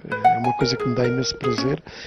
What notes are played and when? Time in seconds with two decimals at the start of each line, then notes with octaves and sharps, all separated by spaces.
0.12 B4
0.24 F#5
0.44 G#5
0.61 A#4
0.79 G#4
1.04 A#4
1.44 G#4
1.58 C#4